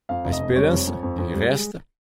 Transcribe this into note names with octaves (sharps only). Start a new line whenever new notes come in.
F2 F5
F1
D#5
F1
G3 C#5
F2
F2
F2
F2
G3
G#3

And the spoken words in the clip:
A esperança que resta